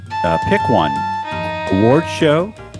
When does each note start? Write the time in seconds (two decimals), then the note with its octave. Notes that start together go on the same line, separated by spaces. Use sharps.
0.10 A5
1.25 D#4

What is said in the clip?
Uh, pick one award show